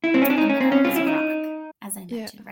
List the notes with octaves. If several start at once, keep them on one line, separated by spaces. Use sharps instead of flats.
E4
C4
C#4
D4
D#4
C#4
C4
C#4
F4
E4
D#4